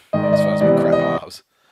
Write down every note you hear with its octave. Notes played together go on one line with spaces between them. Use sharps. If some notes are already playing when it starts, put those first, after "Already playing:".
G#2 D#3 G#3 D#5
D5
D#5
C3 E3 G3 B3 D5
D5
D#5